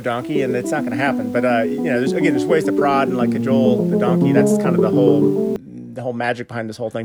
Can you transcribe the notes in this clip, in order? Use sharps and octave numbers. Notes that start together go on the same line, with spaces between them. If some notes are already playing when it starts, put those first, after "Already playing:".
E4
G3
G3
E4
B3
D4
B3
B3
B3
B3
G#4
B3
F#4
F#3
D4
F#4
G3
D4
G3
B3
F#3
A#2
A#2
A#2
G#3
F3
G#3
F3
C#3
G#3
G#3
F3
G3
D3
G3
G3
A3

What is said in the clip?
donkey, and it's not going to happen. But uh, you know, there's again, there's ways to prod and like cajole the donkey. That's kind of the whole the whole magic behind this whole thing.